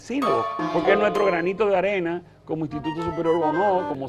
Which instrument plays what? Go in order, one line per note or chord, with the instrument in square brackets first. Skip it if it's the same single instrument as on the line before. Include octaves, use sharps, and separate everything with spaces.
[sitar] A3 D5 [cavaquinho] C#6 [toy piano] D#6
[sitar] E3 F3 F4 [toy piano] D#4
[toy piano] A4 C5 F#5
[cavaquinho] C6
[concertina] A#3
A#5
A4
E5
B5
D#4
C5
D4